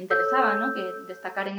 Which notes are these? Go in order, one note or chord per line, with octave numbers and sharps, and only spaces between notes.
A4 C#5 E6 G6